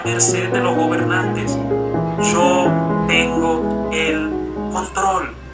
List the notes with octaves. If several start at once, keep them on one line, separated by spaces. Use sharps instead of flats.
A#2
F#3
B3
D#4
A#2
G#3
C#4
G#4
E3
G#3
C#4
E3
G#3
B3
E4
G#3
G#3
D#4
F#4
G#3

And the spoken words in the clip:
a merced de los gobernantes. Yo tengo el control.